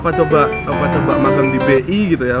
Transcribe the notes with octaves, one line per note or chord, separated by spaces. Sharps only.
F#4
A3
D7
F2
C2
D4
G3
D7
C4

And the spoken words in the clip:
Apa coba apa coba magang di BI gitu ya?